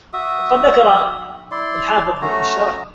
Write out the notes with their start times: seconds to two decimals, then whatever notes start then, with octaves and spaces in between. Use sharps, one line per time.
0.13 F#4 E5 D#6
1.51 E4 D5 C6
2.22 A3 C#4 F#4 A#5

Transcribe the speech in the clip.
وقد ذكر الحافظ في الشرح